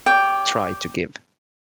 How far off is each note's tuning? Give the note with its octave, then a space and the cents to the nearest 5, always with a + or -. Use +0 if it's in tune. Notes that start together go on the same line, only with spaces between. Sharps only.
G4 +0 C#5 +45 G5 +0